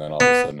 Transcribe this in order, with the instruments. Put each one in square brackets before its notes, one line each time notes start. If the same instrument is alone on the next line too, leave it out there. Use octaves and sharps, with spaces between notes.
[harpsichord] B3